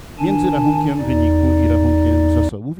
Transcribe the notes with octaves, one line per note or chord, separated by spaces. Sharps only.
D#3 D4 G#5 A5
E2 D#4 D5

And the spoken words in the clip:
między rachunkiem wyniku i rachunkiem zasobów.